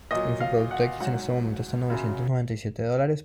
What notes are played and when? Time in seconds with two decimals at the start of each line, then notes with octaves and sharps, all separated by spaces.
0.11 A#2 F#3 D#5
0.40 F5
0.71 F#5
1.00 G#2 F#3 F#5
1.90 F#2 C#3 F#3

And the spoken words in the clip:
Infoproducto X en este momento está en 997 dólares.